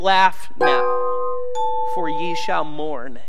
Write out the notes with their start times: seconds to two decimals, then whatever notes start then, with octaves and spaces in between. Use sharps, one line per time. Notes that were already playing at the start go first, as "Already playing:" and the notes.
0.61 F#4 B4 G5 G#5 C6 D#6
1.55 A5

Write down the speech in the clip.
laugh now, for ye shall mourn